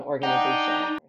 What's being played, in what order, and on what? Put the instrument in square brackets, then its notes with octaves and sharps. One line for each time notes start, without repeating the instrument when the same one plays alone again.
[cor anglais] D4 [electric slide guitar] D#4 [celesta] F#5 [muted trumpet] G5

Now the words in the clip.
organization or